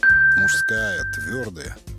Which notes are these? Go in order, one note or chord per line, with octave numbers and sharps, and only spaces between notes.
G6